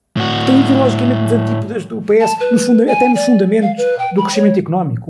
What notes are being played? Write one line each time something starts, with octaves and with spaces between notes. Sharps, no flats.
A2 F#4
A5
B4
G#5
D5
F5
B4
G5
B5
C#5